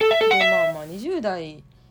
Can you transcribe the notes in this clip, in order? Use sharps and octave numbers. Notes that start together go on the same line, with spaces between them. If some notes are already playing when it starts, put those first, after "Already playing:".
A4
E5
A4
F#5
E5